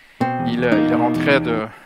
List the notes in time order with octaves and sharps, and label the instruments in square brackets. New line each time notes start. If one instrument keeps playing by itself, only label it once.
[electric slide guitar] B2 [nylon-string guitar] C4
[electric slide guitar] E2
E2
[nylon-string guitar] D#4
[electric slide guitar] A#3
B2
E2
E2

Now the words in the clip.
Il, euh, il rentrait